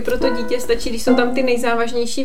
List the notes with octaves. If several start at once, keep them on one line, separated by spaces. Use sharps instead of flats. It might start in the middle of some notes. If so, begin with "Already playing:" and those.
E4 A#4 B4
B3 C4 F5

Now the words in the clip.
pro to dítě stačí, když jsou tam ty nejzávažnější